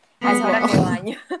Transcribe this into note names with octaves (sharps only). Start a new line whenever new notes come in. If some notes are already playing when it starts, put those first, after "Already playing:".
B3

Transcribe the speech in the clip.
A esa hora me baño